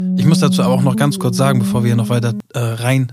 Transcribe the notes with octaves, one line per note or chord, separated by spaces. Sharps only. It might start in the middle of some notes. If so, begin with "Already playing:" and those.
Already playing: F#3
A3
G#3
G3
F#3
G3
G#3